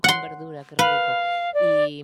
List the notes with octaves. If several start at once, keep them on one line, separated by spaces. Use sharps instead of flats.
F#5 C6
B4 F5
D5